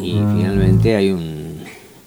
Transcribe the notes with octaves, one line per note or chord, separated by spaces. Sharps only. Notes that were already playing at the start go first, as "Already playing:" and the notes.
G#2
A1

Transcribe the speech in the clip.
Y finalmente hay un,